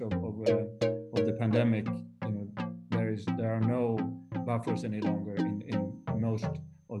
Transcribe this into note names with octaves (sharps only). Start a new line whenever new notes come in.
F#2 F3 C4
A#2 A3 D#4 A#4 C#5
A#2 A3 D#4 A#4 C#5
A#2 A3 D#4 A#4 C#5
A#2 A3 D#4 A#4 C#5
A2 F3 A#3
A2 F3 A#3
A2 F3 A#3
A2 F3 A#3
A2 F3 C4
A2 F3 C4
A2 F3 C4
A2 F3 C4
F3 C4 D#4
F3 C4 D#4
F3 C4 D#4
F3 C4 D#4
F2 C3 D#3 F#3
F2 C3 D#3 F#3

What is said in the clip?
of, of, uh, of the pandemic, you know, there is there are no buffers any longer in, in most of